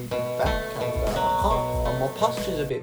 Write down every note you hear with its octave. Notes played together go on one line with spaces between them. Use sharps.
B2
A3
B2
F#3
B2
A3
B2